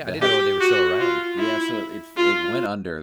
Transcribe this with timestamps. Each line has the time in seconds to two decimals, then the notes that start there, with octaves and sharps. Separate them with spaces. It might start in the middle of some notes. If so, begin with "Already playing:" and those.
0.21 G4
0.61 F#4
1.00 F4
1.39 E4
2.17 F4